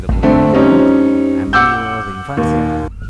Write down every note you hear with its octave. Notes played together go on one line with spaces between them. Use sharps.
D3 A3 C4
G3 C4 C#4 D#4
F#5 D6 E6 G6
D#2